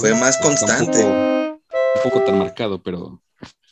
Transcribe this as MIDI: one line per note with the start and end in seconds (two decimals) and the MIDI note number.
0.12 0.75 76
0.86 1.40 60
0.86 1.50 63
1.74 2.05 72
1.74 2.51 76
2.11 2.43 67